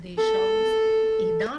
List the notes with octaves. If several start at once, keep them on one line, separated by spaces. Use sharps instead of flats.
A4